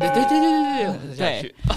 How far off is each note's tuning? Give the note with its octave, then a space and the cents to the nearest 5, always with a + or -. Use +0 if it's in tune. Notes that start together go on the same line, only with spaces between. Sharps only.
C#5 -30 G#5 -30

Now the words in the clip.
对对对对对对，很想去。